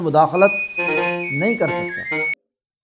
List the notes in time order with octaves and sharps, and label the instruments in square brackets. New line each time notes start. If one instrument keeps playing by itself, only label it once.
[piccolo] D#7
[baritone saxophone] F3
D#3
F3
[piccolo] D#7
C#7
[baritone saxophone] F3
[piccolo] G#6
A#6
C7
[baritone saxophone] D#3 [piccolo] C#7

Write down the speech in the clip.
مداخلت نہیں کر سکتا۔